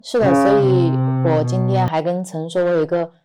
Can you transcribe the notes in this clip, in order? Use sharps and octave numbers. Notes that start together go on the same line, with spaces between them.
C#3
C3
B2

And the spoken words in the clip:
是的，所以我今天还跟曾说，我有一个。